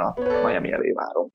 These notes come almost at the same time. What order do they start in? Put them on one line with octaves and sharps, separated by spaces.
B3 C#5 B4 A4 D5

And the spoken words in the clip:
a Miami elé várom.